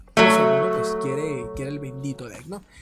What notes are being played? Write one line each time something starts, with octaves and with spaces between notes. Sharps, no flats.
F#3 A3